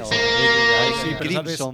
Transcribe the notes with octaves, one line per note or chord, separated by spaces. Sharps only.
A#3